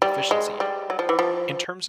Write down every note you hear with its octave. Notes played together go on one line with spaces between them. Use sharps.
G3
G#3
G3
F#3
F3
E3
F3